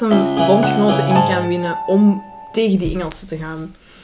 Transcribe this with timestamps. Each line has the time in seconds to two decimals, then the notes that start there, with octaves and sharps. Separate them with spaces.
0.11 C#2 E5
0.37 C#3 E3
0.63 C#2 F#5
0.88 C#3 E3
1.11 G#5
1.15 G#2 A5